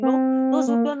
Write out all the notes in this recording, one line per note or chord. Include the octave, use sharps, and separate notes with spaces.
C4
A#3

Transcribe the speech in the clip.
know, those who don't